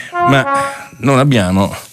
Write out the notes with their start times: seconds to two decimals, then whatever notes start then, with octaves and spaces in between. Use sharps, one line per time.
0.14 F4
0.44 C#4